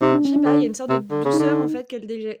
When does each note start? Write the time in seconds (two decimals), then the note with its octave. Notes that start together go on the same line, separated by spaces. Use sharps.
0.01 C3 D#4
0.13 D4
0.25 C#4
0.36 D4
0.45 D3
0.89 C3
1.11 D3
1.25 C#3
1.34 D#4
1.39 D3